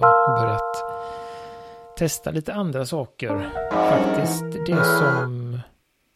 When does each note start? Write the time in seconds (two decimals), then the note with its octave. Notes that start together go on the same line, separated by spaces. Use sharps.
0.02 A#4 F5 A5 C6 E6 F6
3.30 D4 A#4
3.55 E5 F#5
3.71 F2 G#2 D5 B5 C6
3.94 G3 C#4 D4
4.22 E3
4.72 E2 A2 E3 G#4 B4 F6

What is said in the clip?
har börjat testa lite andra saker. Faktiskt det som